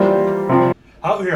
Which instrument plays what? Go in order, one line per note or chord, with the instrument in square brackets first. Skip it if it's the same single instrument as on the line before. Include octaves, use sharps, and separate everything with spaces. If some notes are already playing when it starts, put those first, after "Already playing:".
Already playing: [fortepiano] E3 A#3 F4 C5 [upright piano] G3
[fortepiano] C3 F3 C4